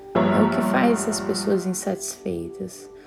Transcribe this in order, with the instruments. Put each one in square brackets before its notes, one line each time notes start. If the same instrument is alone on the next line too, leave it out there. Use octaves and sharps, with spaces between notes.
[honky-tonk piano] A#1 G2 F3 C#5 E5 A#5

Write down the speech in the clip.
é o que faz as pessoas insatisfeitas,